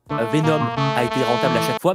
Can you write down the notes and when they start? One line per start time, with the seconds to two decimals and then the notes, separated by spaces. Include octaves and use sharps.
0.10 D3 A3
0.43 A#2 A#3
0.61 A#2
0.77 C#3 A3
1.10 A3
1.44 E3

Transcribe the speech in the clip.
Venom a été rentable à chaque fois.